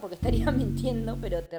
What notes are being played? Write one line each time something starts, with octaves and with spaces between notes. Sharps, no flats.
F#1 E4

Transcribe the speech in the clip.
porque estaría mintiendo, pero te